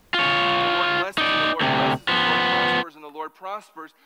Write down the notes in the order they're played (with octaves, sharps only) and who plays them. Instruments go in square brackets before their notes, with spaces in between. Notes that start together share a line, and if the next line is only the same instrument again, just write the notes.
[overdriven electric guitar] F4 C#5
D#4 D5
D2 C3
F3 B3